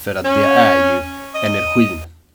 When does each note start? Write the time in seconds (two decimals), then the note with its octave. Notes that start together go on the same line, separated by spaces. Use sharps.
0.24 C#4
1.34 D#5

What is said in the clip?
För att det är ju energin.